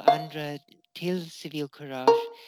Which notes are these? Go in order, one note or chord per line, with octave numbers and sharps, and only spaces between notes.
F5
A#4